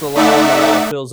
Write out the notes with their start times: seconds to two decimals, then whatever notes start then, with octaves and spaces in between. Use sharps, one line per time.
0.16 A3 D#4 D5 E5 F#5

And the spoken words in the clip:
the law and the law fills